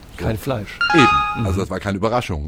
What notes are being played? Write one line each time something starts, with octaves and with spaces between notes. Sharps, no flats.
F6
G#5
D#6